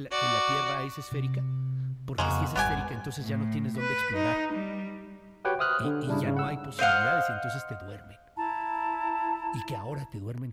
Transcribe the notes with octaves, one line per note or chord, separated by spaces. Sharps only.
F#4 D5
C3
F2 C#3 G#3 A#3 B3 F#4
G#1 G3 G#3 B3 G4 G#5
A2
B4
D#4
G3
F#4 G4 B4 C#5 F#5 G5
C5 E5 D#6 F6 F#6
D3
C#3 G3 D4 E4
G#2 C#3
F#5 E6
C5 D#5 F5 F#5
E4 A5 A#5